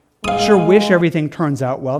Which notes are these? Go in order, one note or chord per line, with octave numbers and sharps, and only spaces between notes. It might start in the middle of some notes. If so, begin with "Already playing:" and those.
G#3 F5 D#6